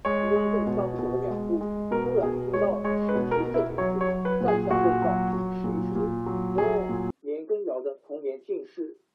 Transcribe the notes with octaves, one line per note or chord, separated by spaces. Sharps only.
G#3 C#5
G#3
B2
B2
G#3
G#3
B2 A#4
B2 G#4
G#3 C#5
G#3 C#5
B4
B2
A#4
B2
E4
F#3 C#5
C#5
F#3
B4
A#2
G#4
A#2 F#4
F#3
F#3
A#2
A#2
F#3
F#3 G#4
A#2